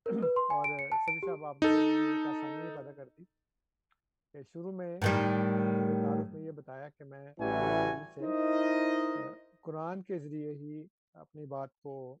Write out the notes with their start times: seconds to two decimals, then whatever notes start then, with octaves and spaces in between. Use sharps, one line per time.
0.06 A#4
0.23 B4
0.36 C6
0.50 G#5
0.64 D7
0.79 C#7
0.92 A5
1.08 D7
1.23 G4
1.62 D#4 A4
5.02 A2 D#3 G3
7.40 A1 E3 G3 A3 F#4 G#5
8.22 D#4 E4 A#4 C5 D#5